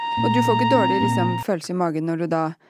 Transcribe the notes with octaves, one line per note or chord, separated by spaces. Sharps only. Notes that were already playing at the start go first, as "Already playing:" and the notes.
Already playing: A#5
A#2
A3
C4
A#2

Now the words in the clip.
Og du får ikke dårlig liksom, følelse i magen når du da